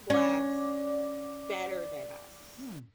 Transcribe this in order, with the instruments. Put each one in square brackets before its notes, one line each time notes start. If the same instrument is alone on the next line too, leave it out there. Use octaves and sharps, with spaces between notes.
[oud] C#4 [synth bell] D5 D6